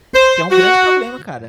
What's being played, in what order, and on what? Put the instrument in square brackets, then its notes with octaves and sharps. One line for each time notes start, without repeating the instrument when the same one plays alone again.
[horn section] C5
F#4